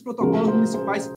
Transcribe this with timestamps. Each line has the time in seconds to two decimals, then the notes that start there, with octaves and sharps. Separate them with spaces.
0.21 C#3 F3 G#3 F#4 A#4
0.47 G#4 C5
0.74 G#4 C5